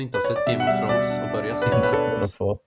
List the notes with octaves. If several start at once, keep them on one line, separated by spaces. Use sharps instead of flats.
B4
C#5
D5
B2 E5
F#5
G3 E5
B2 D5
D4
D4
D4
B4
B2 C#5
B4
D4 A4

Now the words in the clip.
inte har sett Game of Thrones och börja se den.